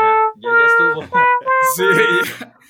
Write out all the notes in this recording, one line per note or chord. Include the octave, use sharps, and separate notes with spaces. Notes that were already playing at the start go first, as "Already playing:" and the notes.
Already playing: A4
A#4
B4
C5
A#4